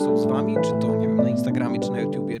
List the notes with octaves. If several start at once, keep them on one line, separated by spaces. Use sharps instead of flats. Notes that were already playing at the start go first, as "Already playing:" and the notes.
Already playing: G3 D4 A4
A3
A2
A3
E3 B4
A2
A3
A2
B2 D5
B2
D4
G3
G3 B4
D3
D3